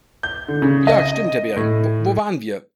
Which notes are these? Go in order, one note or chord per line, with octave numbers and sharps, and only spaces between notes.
G6
D3
C#3
D#5
A2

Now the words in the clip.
Ja, stimmt, Herr Behring. Wo, wo waren wir?